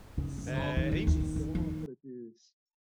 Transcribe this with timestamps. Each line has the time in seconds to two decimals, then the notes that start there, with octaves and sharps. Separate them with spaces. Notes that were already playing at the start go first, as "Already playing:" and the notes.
0.17 F#2 C#3
0.38 G2
0.47 D3
0.58 F#2
0.76 F2 D#3
0.92 F2
1.07 E2
1.21 F2
1.36 F#2
1.55 F2